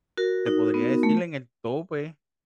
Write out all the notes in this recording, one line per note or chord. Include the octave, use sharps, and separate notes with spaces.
F#4 A#4
D#4
B3
A3